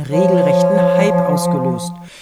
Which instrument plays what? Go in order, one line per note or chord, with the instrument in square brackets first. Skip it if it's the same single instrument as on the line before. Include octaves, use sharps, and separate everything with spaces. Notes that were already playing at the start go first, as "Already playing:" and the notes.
[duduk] F3 [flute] C#5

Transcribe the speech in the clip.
regelrechten Hype ausgelöst,